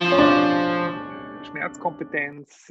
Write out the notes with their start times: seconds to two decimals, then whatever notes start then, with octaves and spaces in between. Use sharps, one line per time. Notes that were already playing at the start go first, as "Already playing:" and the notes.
Already playing: F3
0.12 C#4
0.18 D4